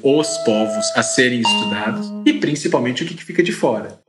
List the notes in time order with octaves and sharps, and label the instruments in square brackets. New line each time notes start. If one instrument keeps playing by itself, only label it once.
[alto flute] E5
[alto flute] G#3 [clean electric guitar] A#5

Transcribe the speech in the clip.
os povos a serem estudados e principalmente o que, que fica de fora.